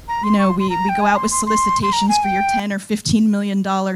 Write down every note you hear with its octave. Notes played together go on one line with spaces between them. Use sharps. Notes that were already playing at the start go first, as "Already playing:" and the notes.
A#5
C6
C#6
C6
C6
A#5
G5
G#5
C6
C6
C6
C6
A#5
G#5
G5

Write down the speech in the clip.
you know we, we go out with solicitations for your 10 or 15 million dollar